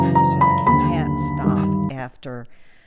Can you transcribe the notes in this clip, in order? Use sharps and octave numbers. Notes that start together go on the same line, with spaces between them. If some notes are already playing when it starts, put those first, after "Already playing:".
Already playing: F#2 C#3 E3 A#5
A#5
B5
D#2 D3 B5
G2 D#3